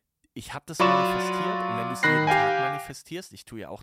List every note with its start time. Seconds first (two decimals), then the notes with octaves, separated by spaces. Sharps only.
0.80 F#3 F4 D5 B5 C#6 E7
2.03 D#3 B5 F#6 A#6 C7
2.27 G4 F5 G5 G#5